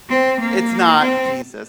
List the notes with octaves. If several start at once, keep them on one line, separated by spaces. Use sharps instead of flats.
C4
A#3
C4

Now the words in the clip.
It's not Jesus.